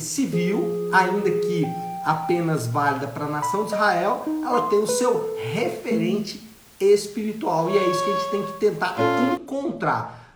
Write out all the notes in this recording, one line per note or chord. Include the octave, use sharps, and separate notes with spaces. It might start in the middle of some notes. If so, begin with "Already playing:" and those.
F3 G#4
G5
B5
D#5
D#4
C6
B4
A4
A3
C#5
A#2 C#4 F4 A4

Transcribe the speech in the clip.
civil, ainda que apenas válida para a nação de Israel, ela tem o seu referente espiritual. E é isso que a gente tem que tentar encontrar.